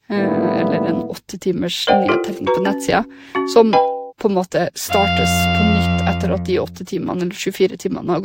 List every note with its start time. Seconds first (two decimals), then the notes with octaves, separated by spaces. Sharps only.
0.15 A2 D#3 G3 A#3 B3 E4
1.87 A#4 C5 D5 D#5 F#5 G5
2.08 E4 F4 G4 A4 A#4
2.47 F#4 B4 A#5
2.65 C#4
3.35 C#4 F#4
3.73 B4 D#5 G5 G#5 B5
4.90 F2 F5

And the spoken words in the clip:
Eh, eller en åtte timers nedtelling på nettsida, som på en måte startes på nytt etter at de åtte timene eller 24 timene har